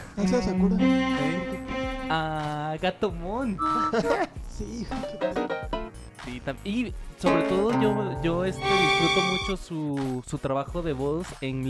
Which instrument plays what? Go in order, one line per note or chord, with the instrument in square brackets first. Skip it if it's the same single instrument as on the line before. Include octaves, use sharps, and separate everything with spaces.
[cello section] F#3
C4
C4
[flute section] D#4 D6 E6
A#4 E5
[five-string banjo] C4
D5
F#3 D#4 C5 C#5 E5
B3 D4 D#4 G#4 A#4
A#4 C5 D#5 G5
A3 F4 E5 B5
[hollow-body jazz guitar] G#3 A3 C#4
D2 C3
[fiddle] G4 [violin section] C#6 D6